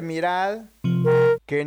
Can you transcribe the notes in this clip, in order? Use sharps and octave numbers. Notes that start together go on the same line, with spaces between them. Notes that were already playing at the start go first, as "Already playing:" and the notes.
C3 F3
A#4